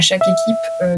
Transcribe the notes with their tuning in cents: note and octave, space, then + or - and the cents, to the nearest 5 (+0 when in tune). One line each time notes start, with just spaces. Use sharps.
E5 +0